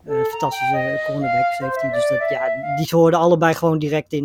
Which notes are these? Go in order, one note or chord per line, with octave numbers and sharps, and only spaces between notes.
A4
A#5
G5
D#5
F5
C5
E5
D5
E5
F5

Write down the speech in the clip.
eh fantastische cornerback, safety. Dus dat, ja, die hoorden allebei gewoon direct in.